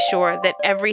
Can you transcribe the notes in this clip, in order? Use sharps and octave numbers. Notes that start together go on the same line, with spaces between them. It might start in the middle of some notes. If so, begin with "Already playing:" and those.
Already playing: C5 D5 F5
G5
D6
C6
D5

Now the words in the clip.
sure that every